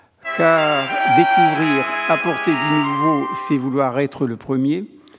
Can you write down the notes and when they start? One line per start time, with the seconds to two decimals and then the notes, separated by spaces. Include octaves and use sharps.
0.24 G3 C4 E4 E5
0.57 F5
0.88 A#3 C#4 E4 G5
1.54 G#3 C4 E4 G#5
1.85 G#5
2.19 G#3 C#4 E4 G4 G#5
2.51 A#5
2.83 G3 C4 G4 C6
3.15 C6